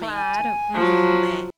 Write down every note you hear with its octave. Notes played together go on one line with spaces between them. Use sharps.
G#5
F3 F#3